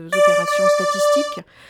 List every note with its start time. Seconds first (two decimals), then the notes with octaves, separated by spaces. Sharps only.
0.12 D5
0.48 D5